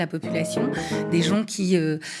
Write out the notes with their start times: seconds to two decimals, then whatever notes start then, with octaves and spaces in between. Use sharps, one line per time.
0.23 A2 F3 D#5
0.57 D3 F3 G#3 E4 A4 A6
0.76 D2 E3 G5
0.91 A2 D#3 G#3 A#5 F#6
1.20 G#2 D#3 F3 A#3